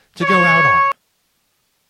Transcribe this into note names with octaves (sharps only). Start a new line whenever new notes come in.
C#5